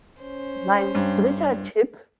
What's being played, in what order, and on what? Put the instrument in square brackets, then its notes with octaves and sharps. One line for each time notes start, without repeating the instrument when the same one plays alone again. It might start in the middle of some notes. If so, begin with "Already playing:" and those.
[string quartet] C#4 C5
[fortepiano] G2